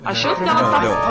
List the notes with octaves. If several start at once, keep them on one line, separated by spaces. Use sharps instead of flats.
G#4 C5 D5 G#5 A#5
A#5
A#3 B4 A5
C4 F4 C5 D#5 G5
A4 D5 D#5 G#5 A#5